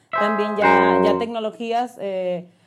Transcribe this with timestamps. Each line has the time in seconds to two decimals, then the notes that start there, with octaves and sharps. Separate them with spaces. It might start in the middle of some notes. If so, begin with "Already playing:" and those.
0.13 G#4 C5 E5
0.62 F#2 A#4 C5 F#5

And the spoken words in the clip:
también ya, ya tecnologías eh,